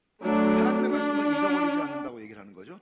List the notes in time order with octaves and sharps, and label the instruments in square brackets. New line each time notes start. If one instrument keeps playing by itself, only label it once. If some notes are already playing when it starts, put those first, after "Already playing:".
[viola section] F#3 A3 D4
D4